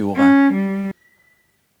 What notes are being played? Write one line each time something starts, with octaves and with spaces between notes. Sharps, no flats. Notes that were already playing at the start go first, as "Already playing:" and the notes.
C#4
G3